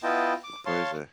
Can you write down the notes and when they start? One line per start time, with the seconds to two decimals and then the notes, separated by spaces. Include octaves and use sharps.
0.03 B3 E4 F4 D#5 G5 A5
0.44 D6
0.66 C#5 F5 A5 C6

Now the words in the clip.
Pois é.